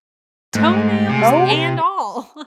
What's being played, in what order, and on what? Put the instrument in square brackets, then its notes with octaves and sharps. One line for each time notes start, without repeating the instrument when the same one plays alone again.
[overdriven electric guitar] G#2 [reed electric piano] A3
[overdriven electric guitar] C3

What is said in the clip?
toenails Oh. and all.